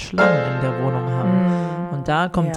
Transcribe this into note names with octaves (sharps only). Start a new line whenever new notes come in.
F3 G#3 A4 C5 D5 F5 F6